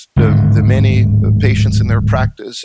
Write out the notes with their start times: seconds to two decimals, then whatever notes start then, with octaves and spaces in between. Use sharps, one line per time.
0.16 D1 G#2 D3 D#3